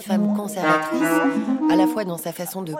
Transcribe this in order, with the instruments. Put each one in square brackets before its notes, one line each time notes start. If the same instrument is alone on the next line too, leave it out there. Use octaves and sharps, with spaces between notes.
[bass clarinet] G#3
[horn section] D#3
[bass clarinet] E4
[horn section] E3 [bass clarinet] D#4
[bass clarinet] D#4
C#4
A3
C4
D#4